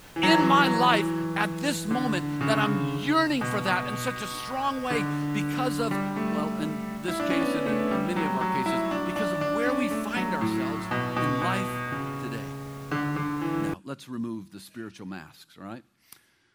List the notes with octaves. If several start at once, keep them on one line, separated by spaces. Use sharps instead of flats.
E3
F#3
E3
F#3
F#3
E3
D3
C#3
B2
B2
D3
G3
A3
E4
D4
C#4
B3
A3
G3
F#3
F#3
E4
D4
D4
D4
C#4
A3
F#3
A2
B2
B2
B2
C#3
D3
D3
E3